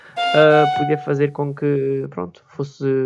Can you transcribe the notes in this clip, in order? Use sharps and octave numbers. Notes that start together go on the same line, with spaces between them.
F5
F#5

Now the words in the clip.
uh, podia fazer com que, pronto, fosse,